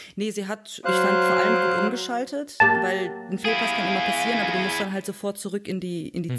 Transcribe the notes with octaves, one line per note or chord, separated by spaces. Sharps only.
F#3 C5 F5 F#6
F#3 A#3 G4 A5
E4 G#4 F5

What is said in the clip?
nee, sie hat, ich fand vor allem gut umgeschaltet, weil ein Fehlpass kann immer passieren, aber du musst dann halt sofort zurück in die in die mhm.